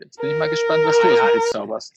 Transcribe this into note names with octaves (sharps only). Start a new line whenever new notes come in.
A#4